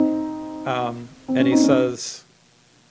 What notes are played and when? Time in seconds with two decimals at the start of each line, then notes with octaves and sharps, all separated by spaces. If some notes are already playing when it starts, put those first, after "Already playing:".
Already playing: C4 D#4
1.28 C4
1.40 C#4
1.51 C4 D#4
1.63 C#4